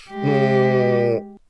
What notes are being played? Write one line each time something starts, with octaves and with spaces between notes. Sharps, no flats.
G#3 G4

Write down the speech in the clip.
の、